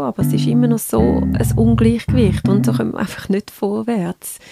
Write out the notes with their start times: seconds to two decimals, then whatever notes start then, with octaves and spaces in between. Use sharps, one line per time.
0.21 D3 B3
0.98 D#2 G3 B3 C4
1.34 C2 A2
2.08 G#1 D2 G#2
2.45 C3 A#3 B3 C#4